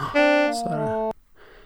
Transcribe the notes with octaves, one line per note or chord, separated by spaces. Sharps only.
C4 D4
A#3
A3